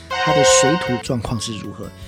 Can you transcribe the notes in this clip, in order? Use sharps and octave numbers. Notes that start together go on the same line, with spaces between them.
C5 F#5 A#5